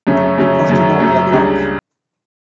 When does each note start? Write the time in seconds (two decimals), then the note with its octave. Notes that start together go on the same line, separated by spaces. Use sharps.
0.07 F#2 C#3 F#3 A3 C#4
0.38 F#2 C#3 F#3 A3 C#4
0.69 F#2 C#3 F#3 A3 C#4
1.00 F#2 C#3 F#3 A3 C#4
1.32 C#2 C#3 G3 D4